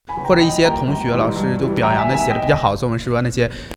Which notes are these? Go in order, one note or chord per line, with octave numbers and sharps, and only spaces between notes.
G#5 B5
E2 C#3
G5 A#5
A#1 D#5 G5
A#2 G3 A#3 G5 A#5
G#1
G#2 E3 G3
G2
E3 G3
G2 G5 A#5
E5 G#5
D#3 G3 B3
E5 G#5
E1 D#5 G5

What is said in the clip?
或者一些同学老师就表扬的写的比较好的作文，是说那些